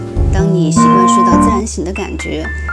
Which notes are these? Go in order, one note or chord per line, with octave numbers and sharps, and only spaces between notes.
F1 C#2
E3
A#3 C6
E1 G3 D4